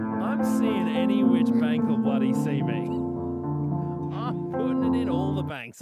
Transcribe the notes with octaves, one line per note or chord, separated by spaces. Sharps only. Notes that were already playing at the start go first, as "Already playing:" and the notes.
Already playing: A2
A3
C4
A3
C4
A#2
A#2
A3
C4
D3
F3
F2
F2
D3
F3
D3
F3
C4
F2
D3